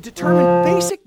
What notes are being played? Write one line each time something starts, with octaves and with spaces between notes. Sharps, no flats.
F3